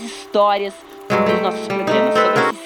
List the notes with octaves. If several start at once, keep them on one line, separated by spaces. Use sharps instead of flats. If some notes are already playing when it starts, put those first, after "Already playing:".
G2 F#3 G#3
A3 G5
G3
A3 D#4
C4 A4 B4
C#4 F#4 G#4 A#4